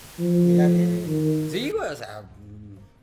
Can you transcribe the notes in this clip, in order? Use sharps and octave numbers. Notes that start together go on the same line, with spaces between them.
F3
D#3